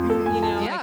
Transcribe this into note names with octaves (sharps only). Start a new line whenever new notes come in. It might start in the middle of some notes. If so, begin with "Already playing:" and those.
Already playing: F2 F3
A4
G#5
A5